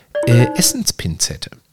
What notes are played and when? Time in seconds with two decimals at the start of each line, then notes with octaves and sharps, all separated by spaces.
0.15 D5
0.23 E4
0.31 C5
0.39 D#4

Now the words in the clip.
äh, Essenspinzette.